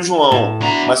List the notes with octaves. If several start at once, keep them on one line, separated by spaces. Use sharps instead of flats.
A2 A5
B2 D4 E4 F#4 A#5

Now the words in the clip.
João, mas